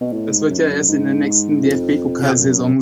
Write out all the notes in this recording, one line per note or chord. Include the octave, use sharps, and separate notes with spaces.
B2
A2
G#2
F#2
F#2
G#2
F2
F#2